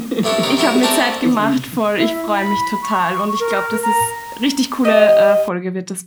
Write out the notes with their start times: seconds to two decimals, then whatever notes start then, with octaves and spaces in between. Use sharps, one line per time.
0.23 G2 A3 D4 E4 C#5
0.43 C3 D#3 C#5 D5 A#5
0.57 G3 E4 F#4 A#4
0.83 A3 C4 D4 A4 A#4 C5
1.98 E4
2.36 B5
2.82 C#6
3.40 A#4
3.83 A#5
4.84 G4 D#5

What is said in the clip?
Ich habe mir Zeit gemacht, voll. Ich freue mich total und ich glaube, das ist richtig coole äh, Folge wird das